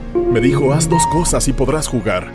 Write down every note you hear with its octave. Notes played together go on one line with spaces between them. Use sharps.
F4
C#7
C#3
E3
A#5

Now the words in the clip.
Me dijo, haz dos cosas y podrás jugar.